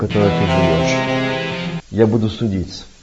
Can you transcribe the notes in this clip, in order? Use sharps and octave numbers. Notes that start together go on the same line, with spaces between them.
F3
B2 E3
E3
C3
E3
C3
G#3
C3 G#3
E3
F3